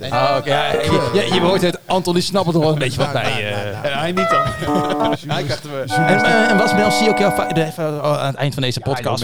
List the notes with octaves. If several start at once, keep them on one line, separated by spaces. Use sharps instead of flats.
D4
A3 D#5 F5 G5
C#3 A#4 D5
B5 D6
E2 A#2 G3 F#5 A5
E5
D#5
D3
A3
G#3 D4 B4 F#5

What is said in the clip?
En Ah, oké. Ja, je, je, je hoort het. Anton die snapt er wel een beetje wat bij. nou, eh. nou, nou. En hij niet dan. hij krijgt we. En, eh, en was Mel C ook jouw... Even aan het eind van deze podcast.